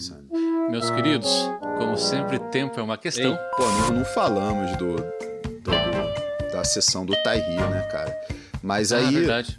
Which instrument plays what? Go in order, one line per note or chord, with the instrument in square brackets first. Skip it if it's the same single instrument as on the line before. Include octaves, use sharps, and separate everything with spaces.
[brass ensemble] E4
[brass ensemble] A#2 [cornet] E5
[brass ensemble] F#3 C4 C#5 [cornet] G#4
[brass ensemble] A#1 G2 G#3 [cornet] D4
[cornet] G3
A#3
[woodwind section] C5 F5
[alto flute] G5
A4
[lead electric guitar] D5
D#5